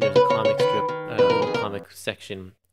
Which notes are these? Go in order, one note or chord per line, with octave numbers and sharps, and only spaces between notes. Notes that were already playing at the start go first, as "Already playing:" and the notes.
C#3 C#5
B4
C#3 C#5
C#5
D#3 B4
D#3
F2 B4
A#4
F2 G#4
A#4